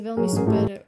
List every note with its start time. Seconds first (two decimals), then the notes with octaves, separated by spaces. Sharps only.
0.17 F#3 G#4 A#4
0.33 A1 G#4 A#4
0.47 A2 G4 A4